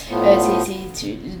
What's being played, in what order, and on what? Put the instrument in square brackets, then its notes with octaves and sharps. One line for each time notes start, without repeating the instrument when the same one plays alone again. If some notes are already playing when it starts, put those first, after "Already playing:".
[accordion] A2 F3 B3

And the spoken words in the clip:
oui. c'est,